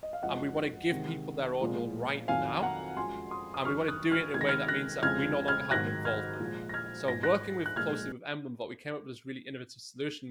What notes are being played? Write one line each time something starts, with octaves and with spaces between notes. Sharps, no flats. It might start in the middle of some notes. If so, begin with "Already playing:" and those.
D#5
F5
F#2 F3 G#3 D#5 F#5
C3 D#3 G#3
A#2 F3 G#3
F2 D#3 F#3 F5 G#5
F#5 A#5
F#2 F3 G#3 G#5 C6
C6 D#6
D#6
F#2 D#3 F#3 C#6 F6
D#6 F#6
F6 G#6
C3 D#3 G#3 G#6
A#6
F6 G#6
F#6 A#6
F2 C#3 F3 G#3 F6 G#6
F6 G#6
G#2 D#3 F#3 F#6 A#6
F6 G#6
A#2 F3 G#3
A#6
F6 G#6
G#2 F3 G#3 A#6
F#6 A#6
F#6
A#2 F3 G#3 F6 G#6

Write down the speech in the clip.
And we want to give people their ordinal right now. And we want to do it in a way that means that we no longer have an involvement. So working with closely with Emblem Vault, we came up with this really innovative solution,